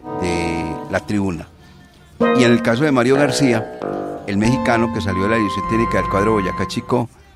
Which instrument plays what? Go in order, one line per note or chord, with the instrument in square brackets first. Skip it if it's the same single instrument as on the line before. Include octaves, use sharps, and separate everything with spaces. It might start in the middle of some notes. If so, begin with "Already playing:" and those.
[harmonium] A2 D3 B3 D#4
[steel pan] A#3 C5 D#5
[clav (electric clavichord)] B1
G1
[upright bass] F#2 A#3 [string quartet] C5 [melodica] A5
[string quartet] G3 [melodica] C6
[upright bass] A1 [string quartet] G2 B2 F3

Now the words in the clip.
de la tribuna. Y en el caso de Mario García, el mexicano que salió de la división técnica del cuadro Boyacá Chico,